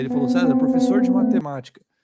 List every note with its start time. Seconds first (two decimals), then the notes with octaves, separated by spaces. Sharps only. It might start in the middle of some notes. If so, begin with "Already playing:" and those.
Already playing: B3
0.10 B3
0.14 C4
0.45 C4
0.74 B3
1.19 A3